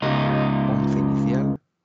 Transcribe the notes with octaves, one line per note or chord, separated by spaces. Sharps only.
C#2 D#4